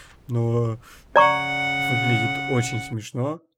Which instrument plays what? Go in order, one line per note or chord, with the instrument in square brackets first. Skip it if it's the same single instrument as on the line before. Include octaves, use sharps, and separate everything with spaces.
[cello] C#3 F#5 [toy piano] D5 A#5 C#6